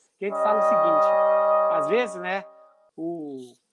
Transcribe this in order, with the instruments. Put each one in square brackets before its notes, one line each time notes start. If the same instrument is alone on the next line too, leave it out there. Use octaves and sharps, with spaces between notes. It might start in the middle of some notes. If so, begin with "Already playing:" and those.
[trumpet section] G3 C#4 D#5